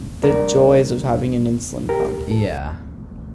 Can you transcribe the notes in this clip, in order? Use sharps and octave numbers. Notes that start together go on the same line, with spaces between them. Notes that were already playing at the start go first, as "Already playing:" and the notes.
C3 G3 A#3 D4 A#4 D5
G4 A#4
A4